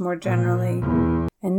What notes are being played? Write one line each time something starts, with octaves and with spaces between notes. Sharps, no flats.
A#2
E2